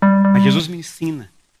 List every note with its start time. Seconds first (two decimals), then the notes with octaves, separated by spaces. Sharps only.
0.02 G3
0.25 G3